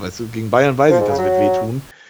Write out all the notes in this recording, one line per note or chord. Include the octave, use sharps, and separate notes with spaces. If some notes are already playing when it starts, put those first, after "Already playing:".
F3
G#2
C#3
F#3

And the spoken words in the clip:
Weißt du, gegen Bayern weiß ich, das wird wehtun.